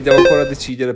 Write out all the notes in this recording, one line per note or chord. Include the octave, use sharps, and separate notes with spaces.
C5
F4
C5